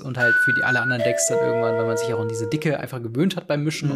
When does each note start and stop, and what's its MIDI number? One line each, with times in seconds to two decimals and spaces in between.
0.20 0.92 90
0.99 1.18 74
0.99 2.08 76
1.29 2.61 70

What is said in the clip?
und halt für die alle anderen Decks dann irgendwann, weil man sich auch an diese Dicke einfach gewöhnt hat beim Mischen Mhm.